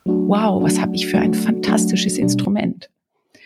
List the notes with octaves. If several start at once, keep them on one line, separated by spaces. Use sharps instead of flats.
F#3 A3 D4 F#4
F#3 A3 D4 F#4
F#3 A3 D4 F#4
F#3 A3 D4 F#4
B2 G3 D4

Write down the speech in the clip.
wow, was habe ich für ein fantastisches Instrument.